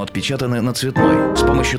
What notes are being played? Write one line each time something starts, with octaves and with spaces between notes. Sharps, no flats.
C#2 D#3 E3 C4 D#4 C5 A5
G3
B1 G#2 A#3 F4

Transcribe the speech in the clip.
отпечатаны на цветной. С помощью